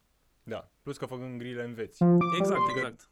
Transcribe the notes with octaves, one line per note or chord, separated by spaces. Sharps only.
F3
D6
G3
C6
B6